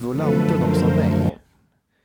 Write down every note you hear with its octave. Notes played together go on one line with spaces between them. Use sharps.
F#2 D3 F3 A3 A4 B4
A#4 C5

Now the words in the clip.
Volante och de sa nej? Ja.